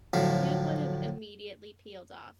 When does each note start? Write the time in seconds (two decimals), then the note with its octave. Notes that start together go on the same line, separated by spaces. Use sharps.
0.13 D2 A2 F3 F#3 E5 F5